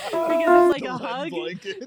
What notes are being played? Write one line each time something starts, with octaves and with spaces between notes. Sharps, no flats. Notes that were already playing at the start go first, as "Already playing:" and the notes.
E4 E5
E4 E5
F4 F5